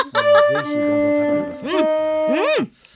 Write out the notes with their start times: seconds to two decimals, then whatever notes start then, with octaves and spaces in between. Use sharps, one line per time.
0.16 D5
0.65 D4
1.73 D#4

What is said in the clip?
うぜひどんどん食べてください。うんうん。